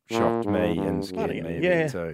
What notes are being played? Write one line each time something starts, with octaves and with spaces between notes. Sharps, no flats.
A#2
G#2
G2
F#2
F2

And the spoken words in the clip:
Shocked me and scared Bloody me a. Yeah, bit too.